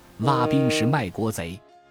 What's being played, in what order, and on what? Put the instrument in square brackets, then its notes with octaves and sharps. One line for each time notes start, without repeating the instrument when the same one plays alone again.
[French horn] D#3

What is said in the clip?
：“拉宾是卖国贼，